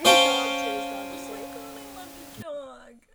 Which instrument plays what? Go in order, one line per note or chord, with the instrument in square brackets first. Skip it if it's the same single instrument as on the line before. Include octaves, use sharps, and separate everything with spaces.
[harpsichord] C#4 C5 F5 G5 A5